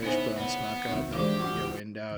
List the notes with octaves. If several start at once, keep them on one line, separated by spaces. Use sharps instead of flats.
C#3 B3 D#4 E4 C5 G#5
B3 B4
C4 D#4 F#4 E5
E3 G#3 D4 E4 G4 C5 F5
E3 F3 F#4 C#6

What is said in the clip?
blowing smoke out the, your window.